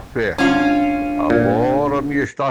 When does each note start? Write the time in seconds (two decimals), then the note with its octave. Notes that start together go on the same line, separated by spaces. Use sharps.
0.38 G#1 C#4 D4 F4
1.30 A#2